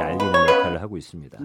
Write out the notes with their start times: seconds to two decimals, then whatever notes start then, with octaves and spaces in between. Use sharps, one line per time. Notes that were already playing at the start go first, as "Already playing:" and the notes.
Already playing: F3 G#3 B3
0.20 B4
0.34 C#5
0.48 C#3 G#3 B3 B4